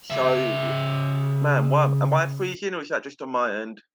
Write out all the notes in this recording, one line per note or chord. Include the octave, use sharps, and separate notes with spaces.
C#3 E5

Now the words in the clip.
So, man, why am I freezing, or is that just on my end?